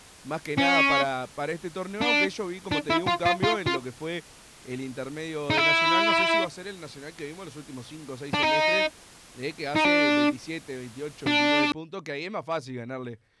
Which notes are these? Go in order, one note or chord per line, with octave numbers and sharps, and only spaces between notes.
C#4
D4
D4
E4
F4
F4
F4
F4
D#4
E4
D4
D#4
D#4
D4
D4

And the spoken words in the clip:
más que nada para, para este torneo, aunque yo vi, como te digo, un cambio en lo que fue el intermedio de Nacional. No sé si va a ser el Nacional que vimos los últimos 5 o 6 semestres, de que hace 27, 28, 29 puntos, que ahí es más fácil ganarle